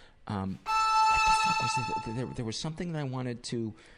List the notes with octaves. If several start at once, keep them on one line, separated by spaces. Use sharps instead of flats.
A5 E6